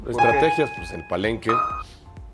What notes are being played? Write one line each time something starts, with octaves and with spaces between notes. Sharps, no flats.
G#5
D#6